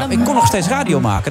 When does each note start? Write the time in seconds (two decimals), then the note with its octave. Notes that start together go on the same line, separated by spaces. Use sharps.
0.20 G#3
0.36 A#5
0.50 C4
0.62 F2
0.86 F#3